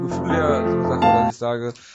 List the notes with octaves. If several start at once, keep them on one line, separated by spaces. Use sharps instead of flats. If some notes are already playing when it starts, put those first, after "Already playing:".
Already playing: F3
F1
F2
A3
F3
F1
A2 F5 A5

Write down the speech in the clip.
Gefühl her so eine Sache, dass ich sage,